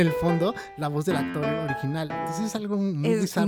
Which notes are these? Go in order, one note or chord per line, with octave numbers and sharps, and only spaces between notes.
B4
G4
F2
A3
G#5
E3